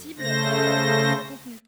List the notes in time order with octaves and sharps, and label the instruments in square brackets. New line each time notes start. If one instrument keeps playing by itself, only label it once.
[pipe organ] C#3 A3 C5 A#6